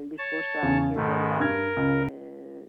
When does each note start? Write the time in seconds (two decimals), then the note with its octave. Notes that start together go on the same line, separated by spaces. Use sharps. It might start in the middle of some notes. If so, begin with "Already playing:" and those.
0.18 C#5 A5
0.63 E2 C#3
0.96 G#2 B2 D#3 A3
1.40 G2 A#4 G#6
1.76 C#2